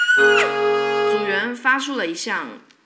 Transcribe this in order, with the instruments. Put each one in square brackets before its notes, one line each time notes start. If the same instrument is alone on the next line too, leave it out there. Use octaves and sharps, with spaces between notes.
[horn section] C#3 A#3 G#4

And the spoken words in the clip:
组员发出了一项